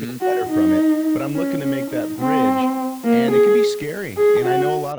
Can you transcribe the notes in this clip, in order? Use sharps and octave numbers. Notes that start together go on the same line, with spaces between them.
F#4
D#4
C#4
C#4
D#4
C4
A#3
G#4
G#4
F#4